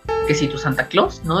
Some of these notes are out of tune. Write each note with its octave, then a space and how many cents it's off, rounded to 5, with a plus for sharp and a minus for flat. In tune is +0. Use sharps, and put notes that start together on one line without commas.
A4 +20 G#5 +10